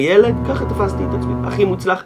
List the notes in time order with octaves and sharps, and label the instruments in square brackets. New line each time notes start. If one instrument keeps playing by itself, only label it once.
[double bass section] A#1 D#2 B2